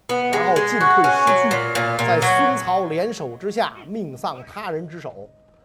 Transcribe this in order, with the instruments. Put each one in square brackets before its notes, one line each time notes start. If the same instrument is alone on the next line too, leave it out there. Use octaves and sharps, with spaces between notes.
[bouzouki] B3
G#3
G#3
F#4
C#4
F#3
A#2
A#2
A#2
F#3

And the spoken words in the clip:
然后进退失据，在孙曹联手之下命丧他人之手。